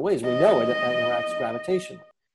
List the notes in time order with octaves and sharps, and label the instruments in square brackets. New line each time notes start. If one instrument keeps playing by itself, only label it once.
[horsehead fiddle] D#5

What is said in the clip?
ways we know it, it interacts gravitationally